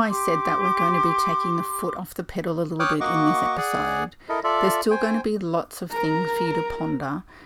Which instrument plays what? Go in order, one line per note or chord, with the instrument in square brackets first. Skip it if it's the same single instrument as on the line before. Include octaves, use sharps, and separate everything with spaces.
[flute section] G4 C6 D6
[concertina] C#5 G5 D6 D#6 F6 F#6
A#3 F#4 D#5 F#5 C#6 D6
G#4 D5 F#5 G#5
E4 A4 A#4 D#5
F4 A4 D5 E5
C5 G5 G#5
[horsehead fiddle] A#4 A#5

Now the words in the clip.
I said that we're going to be taking the foot off the pedal a little bit in this episode, there's still going to be lots of things for you to ponder